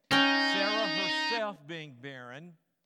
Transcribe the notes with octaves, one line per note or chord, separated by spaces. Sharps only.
C#4 D#4 G5